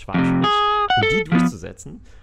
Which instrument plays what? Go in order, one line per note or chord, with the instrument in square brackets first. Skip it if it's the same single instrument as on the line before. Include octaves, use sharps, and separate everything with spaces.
[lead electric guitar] F2 C3
G#4
F#5
A4
F3 B3